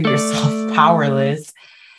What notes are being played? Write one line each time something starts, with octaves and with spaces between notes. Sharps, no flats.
A3 D5